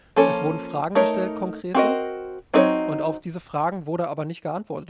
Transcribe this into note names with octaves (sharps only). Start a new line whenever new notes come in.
F3 A#3 C#4 A4
A3 D#4 A#4 C#5
C4 F#4 A#4 D#5
F#3 C4 D#4 A#4 C#5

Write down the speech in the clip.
es wurden Fragen gestellt, konkrete, und auf diese Fragen wurde aber nicht geantwortet.